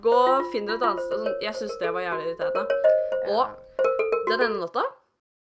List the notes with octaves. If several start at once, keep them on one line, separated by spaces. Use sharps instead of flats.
C5
F4
F4
F4
F4
C5
C5
A#4 C#5
C5
A#4
A4
F#4
C5
A#4 C#5
A#4 C#5
C5 D#5
C5
C5
A#4
A4
A#4
F#4
A4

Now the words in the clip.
Gå og finn dere et annet sted. Sånn, jeg syns det var jævlig irriterende. Og Ja. den ene natta